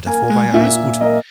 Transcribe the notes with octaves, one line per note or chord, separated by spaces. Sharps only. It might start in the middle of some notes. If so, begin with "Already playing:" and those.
A#3 G#5
A#2 E5
A#3 D#5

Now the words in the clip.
Davor mhm. war ja mhm. alles gut.